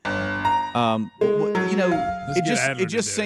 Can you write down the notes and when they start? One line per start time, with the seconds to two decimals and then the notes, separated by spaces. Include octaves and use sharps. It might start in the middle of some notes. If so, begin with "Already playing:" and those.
0.05 G1
0.45 A#5
1.21 G#3
1.55 F#3
1.91 F5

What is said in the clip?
Okay. Um, what you know, Let's it just Adler it just do it.